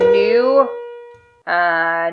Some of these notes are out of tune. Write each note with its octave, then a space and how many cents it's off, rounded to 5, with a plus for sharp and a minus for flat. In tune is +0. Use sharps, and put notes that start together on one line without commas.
A#4 +40